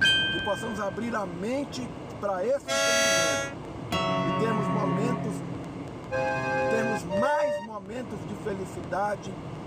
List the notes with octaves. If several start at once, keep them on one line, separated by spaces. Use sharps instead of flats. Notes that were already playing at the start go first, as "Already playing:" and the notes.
G6 G#6 D#7 G7
C#4 E5
C#3 F3 F#3 E5
C3 C5 G#5
D5 A#5